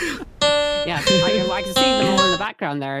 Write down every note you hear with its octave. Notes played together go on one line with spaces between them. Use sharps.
D4
C5
C4
C#5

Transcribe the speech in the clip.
yeah, I, I, can see them all in the background there.